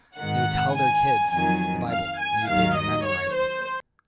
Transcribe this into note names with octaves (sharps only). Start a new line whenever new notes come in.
G#1 G#2 D#3 F#5
G#5
F2 D#3 F#3 G#5
F5
G#5
D#2 D#3 F#3 F5
D#5
C#5
C5